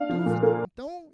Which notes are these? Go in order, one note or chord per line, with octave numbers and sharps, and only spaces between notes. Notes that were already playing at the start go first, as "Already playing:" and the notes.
Already playing: D4 F5
F3
A#2
A#3